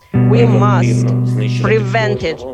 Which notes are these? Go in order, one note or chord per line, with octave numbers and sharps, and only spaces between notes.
B2 G3